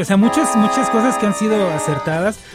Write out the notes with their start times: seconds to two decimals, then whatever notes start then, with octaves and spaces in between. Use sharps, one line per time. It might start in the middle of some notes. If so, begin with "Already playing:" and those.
0.22 C4 E4 G#4 D5 A#5 D#6
1.48 D4 D#4 G#4